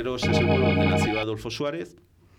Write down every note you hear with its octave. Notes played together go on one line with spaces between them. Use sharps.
F#2 D#3 G#3 F#5 G#5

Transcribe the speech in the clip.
es el pueblo donde nació Adolfo Suárez